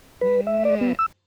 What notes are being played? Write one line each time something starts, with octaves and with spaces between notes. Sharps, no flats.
B4
E5
D5
B3
E6